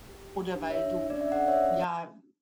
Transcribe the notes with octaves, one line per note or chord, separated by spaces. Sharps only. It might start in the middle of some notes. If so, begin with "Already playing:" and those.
G4
G4
G4
D4
D4 C#5 E5
D4
D4
D5
C#4 E5
A4 D5 F#5
C#4 C#5 E5
C#4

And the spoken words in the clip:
oder weil du ja